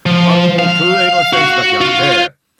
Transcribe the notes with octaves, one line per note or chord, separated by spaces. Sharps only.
F3
F5
F#4
F4